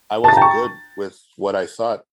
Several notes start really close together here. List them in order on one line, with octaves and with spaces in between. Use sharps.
A5 A6 A#5 G5 C#6